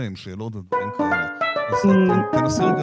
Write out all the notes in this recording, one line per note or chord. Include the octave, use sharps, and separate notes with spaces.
B4
D4
F5
E5
D5
B4
C5
G#4
D#4
F#4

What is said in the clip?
עם שאלות ודברים כאלה. אז mm. תנסי רגע